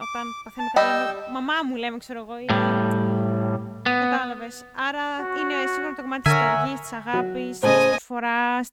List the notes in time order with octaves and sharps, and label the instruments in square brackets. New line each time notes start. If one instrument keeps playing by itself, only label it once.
[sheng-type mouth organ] D6
A5
[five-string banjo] G3 D#5 B5 [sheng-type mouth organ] G5 E6
[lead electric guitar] A2 G3
B3
[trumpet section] C#4 F#4
[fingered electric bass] D3 [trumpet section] A#4 [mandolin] C#5 F#5 G#5 [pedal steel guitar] E5
[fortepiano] F#3 F#4
[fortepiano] A2 C#3 [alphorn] C5 [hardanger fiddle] D#5 G#5